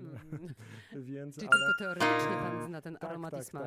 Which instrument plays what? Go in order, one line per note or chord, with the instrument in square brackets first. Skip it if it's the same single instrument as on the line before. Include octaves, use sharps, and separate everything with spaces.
[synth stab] F6
[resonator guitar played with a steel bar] A#2 A#3 D#4